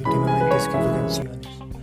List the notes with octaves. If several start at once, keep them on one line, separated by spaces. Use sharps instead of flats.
F#2 E3 G#3 B5
G#5
B4
C#5
F#2 E3 G#3 E5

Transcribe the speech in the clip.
Últimamente he escrito canciones,